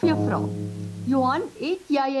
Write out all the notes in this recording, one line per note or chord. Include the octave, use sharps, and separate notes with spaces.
G#2 F3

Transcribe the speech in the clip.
vir jou vra. Johan, het jy